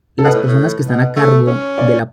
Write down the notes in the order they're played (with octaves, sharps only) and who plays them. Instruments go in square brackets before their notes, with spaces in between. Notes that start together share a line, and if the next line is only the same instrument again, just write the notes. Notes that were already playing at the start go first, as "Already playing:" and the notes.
[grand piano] A4
[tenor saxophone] B2 [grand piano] B4
[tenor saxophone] A2
A2
B2
A3
[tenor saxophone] C#4 [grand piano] C#5
[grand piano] D5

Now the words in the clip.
las personas que están a cargo de la